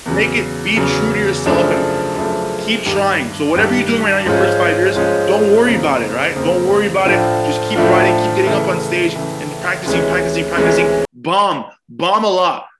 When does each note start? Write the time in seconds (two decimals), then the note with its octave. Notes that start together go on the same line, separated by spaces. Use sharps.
0.06 E2 C#3 F#3
0.76 E2 C#3 F#3
1.46 F#2 C#3 F3 A3 D4
2.16 F#2 C#3 F3 A3 D4
2.86 G2 D#3 G3
3.56 G2 D#3 G3
4.26 G#2 F3 G#3 C#4 F4
4.96 G#2 F3 G#3 C#4 F4
5.66 F2 C#3 F3 A#3
6.36 F2 C#3 F3 A#3
7.06 A2 F3 A3 D4 F4
7.76 A2 F3 A3 D4 F4
8.46 C#3 E3 A3
9.15 C#3 E3 A3
9.86 D2 C3 E3 G#3 C#4
10.56 D2 C3 E3 G#3 C#4